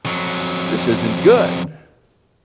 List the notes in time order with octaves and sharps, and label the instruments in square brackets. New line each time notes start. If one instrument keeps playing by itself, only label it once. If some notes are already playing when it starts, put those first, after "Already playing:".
[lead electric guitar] F2 F#3